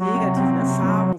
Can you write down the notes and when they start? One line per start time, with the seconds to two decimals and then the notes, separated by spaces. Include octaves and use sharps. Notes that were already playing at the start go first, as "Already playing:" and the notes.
Already playing: F#3 F#4
0.15 C3
0.37 C4
0.60 C3
0.82 F#3